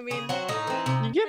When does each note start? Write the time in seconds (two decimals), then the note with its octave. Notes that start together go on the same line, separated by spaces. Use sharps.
0.10 C#3 G#4
0.29 F#3 C4 F#4
0.48 A2 D#4
0.67 E3 C4
0.86 C3